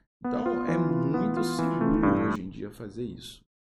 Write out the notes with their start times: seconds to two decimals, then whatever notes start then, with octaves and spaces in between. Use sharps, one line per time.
0.24 B3
0.46 F4
0.68 E3
0.91 E3
1.14 B3
1.37 F4
1.59 E3
1.81 A3
2.03 G2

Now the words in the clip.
Então é muito seguro hoje em dia fazer isso.